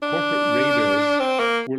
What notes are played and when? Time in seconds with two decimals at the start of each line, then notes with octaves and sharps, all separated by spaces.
0.02 D4
1.20 C4
1.39 A#3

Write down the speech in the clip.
corporate raiders were